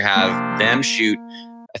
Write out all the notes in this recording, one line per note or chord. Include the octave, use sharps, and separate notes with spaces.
C3 F3 A#3 D4 G4 C5